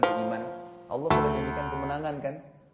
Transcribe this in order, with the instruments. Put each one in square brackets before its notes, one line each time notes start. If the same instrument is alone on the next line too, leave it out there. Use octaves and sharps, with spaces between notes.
[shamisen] F3
[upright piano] D2 [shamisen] A3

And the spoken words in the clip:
beriman? Allah sudah janjikan kemenangan kan?